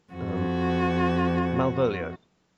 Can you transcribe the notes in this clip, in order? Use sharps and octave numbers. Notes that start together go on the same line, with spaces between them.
F2 F#4